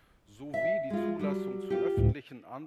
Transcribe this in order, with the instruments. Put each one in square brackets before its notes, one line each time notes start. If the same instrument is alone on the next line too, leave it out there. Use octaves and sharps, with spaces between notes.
[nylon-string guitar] E5
G#3 F4
F#3 G3
F4 G4
[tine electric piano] C#2 A2